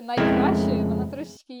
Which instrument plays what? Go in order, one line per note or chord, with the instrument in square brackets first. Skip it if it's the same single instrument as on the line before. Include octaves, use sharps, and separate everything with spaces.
[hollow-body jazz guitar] F2 C#3 G#3 A3 E4 A#4